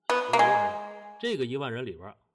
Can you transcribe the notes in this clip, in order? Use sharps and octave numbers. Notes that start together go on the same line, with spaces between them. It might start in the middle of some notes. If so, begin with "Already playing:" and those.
B3
A#3
G#3